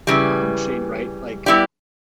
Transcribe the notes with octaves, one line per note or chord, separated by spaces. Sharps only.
C#3 E3 G3
G3 B3 E4 G4 D5